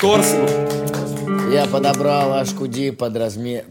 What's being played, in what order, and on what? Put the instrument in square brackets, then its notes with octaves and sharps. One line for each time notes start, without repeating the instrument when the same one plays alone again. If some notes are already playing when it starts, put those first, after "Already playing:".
[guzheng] D3 G#3
[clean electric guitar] C#2
G3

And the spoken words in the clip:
торсом. Я подобрал ашкуди под размер...